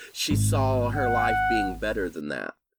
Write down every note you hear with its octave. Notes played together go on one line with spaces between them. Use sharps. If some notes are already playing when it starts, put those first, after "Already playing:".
G#1
F#5